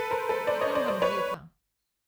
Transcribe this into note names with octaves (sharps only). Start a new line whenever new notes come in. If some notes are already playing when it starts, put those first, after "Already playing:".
Already playing: A4 B4
A#4 C5
A4 B4
C5 D5
C#5 D#5
C5 D5
C5 D5
B4 C#5